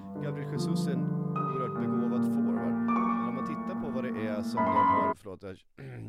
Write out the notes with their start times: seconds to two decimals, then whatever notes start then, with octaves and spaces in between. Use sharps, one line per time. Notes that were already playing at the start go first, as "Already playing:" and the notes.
Already playing: G2
0.15 D3
0.56 F3
0.96 D3
1.36 G3 D#6
1.75 A#2
2.16 A#2
2.56 A#2
2.88 D6
2.96 F#3 C#6
3.37 A2
3.76 A2
4.16 A2
4.57 F#2 B5
4.67 C6
4.76 B5
4.97 G#3